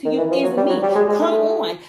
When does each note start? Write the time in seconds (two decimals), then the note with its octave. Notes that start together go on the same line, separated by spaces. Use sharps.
0.05 D#3
0.18 E3
0.31 F3
0.43 F#3
0.57 G3
0.69 F#3
0.82 G3
0.95 G#3
1.08 G#3
1.21 A3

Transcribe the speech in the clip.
to you is me. Come on,